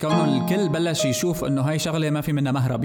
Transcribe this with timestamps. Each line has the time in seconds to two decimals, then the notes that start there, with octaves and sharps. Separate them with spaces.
0.09 F3 A3 D#5 G#5 C6
0.99 D#5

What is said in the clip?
كونه الكل بلش يشوف إنه هاي شغلة ما في منها مهرب.